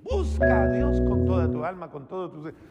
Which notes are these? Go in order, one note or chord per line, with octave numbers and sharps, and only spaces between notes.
D2
B2 C#5 E5 G#6
B1
F2